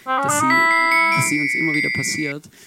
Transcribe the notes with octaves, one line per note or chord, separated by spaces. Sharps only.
C4
C#4
D4
D#4
E4 B6
C7
C#7
D7
C7